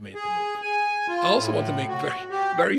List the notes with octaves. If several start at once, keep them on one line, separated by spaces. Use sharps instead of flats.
G#4
G#5
F4
A2
F#4
G4